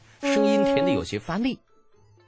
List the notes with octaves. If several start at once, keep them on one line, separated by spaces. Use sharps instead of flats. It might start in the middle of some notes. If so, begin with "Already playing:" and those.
C#4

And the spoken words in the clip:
声音甜的有些发力。